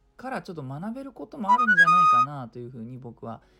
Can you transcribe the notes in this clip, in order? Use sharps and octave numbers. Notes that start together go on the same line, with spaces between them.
B5
D#6
F#6
G#6
D#6